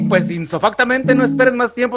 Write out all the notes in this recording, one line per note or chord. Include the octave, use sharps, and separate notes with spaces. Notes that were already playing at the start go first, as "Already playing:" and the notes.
Already playing: D#3 F#3 A3
D#3 G#3 C#4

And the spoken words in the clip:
pues insofactamente no esperes más tiempo